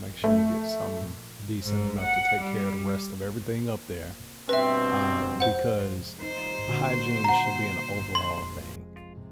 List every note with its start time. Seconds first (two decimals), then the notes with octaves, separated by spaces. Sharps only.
0.24 A3
1.66 G#2
2.00 F#5
2.41 G3
4.49 G2 B2 C4 B4 E5
5.40 C5 F#5
6.22 D#4 C5
6.68 A#2 D3 F#4
7.24 F#5 A#5
8.15 C6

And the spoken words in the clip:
Make sure you get something decent enough to take care of the rest of everything up there. Uh, because hygiene should be an overall thing.